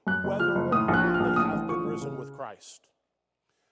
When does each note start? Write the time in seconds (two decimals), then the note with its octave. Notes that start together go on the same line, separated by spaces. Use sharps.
0.07 F#2 F#6
0.24 F#1
0.40 F3 F6
0.55 F#1
0.72 A2 D#6
0.88 A#1
0.94 F#6
1.04 F3
1.14 F6
1.20 A#1
1.27 F6
1.36 A2 D#6
1.53 A1
1.69 F3 C#6
1.85 A1
2.01 C#3